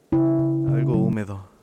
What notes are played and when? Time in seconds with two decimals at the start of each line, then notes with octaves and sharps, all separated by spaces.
0.12 C#3 E4
0.39 C#3
0.67 C#3
0.94 F#3